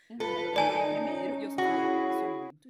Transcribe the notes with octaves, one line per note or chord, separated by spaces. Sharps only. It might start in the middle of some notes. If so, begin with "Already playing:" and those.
F4 A4 B4
D#3 D#4 D5 G#5 A5
C#4
E4 F#4 G#4